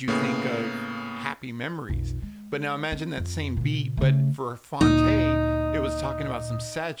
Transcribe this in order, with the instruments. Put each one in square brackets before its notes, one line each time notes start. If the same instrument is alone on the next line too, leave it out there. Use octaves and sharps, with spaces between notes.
[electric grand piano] A2 C#3 B3 [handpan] A#3
[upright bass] B1 F2
G#3
C4
F2
A#2 C#3
C#3 A3
[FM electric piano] D2 A#2 D#6 [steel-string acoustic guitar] D#4